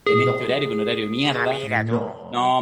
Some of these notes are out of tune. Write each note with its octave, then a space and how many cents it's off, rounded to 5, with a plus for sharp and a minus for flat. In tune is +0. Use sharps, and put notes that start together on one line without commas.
G#4 -15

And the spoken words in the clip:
en este horario, que un horario de mierda. Ah, no.